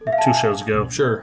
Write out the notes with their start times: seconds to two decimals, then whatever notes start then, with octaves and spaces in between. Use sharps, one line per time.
0.01 A4
0.07 E5
0.13 F5
0.18 A5
0.24 G#5